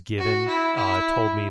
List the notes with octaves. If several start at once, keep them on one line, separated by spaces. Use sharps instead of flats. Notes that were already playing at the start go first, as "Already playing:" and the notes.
F#4
E4
E4